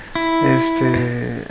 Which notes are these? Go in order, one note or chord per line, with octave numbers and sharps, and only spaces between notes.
E4